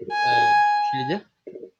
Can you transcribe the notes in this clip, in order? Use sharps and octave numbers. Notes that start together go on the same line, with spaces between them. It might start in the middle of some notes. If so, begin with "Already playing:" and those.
G#5